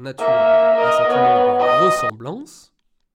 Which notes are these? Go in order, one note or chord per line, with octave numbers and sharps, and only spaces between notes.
A#3 E5
A#4 D#5
B3 C#5
D#5